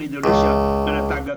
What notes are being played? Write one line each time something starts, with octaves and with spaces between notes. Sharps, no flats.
C#2